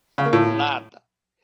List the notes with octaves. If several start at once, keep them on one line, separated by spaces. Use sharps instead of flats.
C#3
A#3
A2